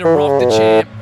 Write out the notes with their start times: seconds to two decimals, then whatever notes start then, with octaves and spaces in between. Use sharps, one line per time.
0.04 E3
0.15 D3
0.27 C#3
0.39 B2
0.51 A2